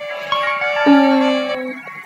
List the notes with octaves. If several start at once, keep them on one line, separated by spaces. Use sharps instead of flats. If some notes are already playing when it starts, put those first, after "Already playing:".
Already playing: D5
D5 C#6
C#6
D5 F#5
A5
D5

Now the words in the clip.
嗯。